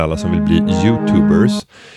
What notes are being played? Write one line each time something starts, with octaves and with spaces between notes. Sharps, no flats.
G#3
D#3
G#3